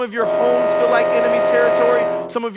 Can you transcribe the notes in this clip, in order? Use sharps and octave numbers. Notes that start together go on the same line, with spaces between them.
E2 C3 F3 A3 D#5